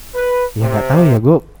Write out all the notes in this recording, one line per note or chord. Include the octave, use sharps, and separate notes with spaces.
B4
C3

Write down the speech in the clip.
ya nggak tahu ya gue